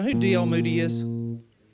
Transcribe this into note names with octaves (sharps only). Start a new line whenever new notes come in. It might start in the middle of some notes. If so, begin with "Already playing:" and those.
A#2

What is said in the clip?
know who D.L. Moody is?